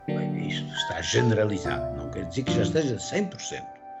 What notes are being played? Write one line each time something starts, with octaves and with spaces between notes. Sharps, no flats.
D3 F#3 A#3 D4
A#5 G6 G#6
A4
C#2 B2 F4 E5
F#2 A2 E3 F#3 D4 F4